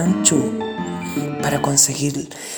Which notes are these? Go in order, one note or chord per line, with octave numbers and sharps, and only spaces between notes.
G#2
A3
A5
F2
D7
D3
D2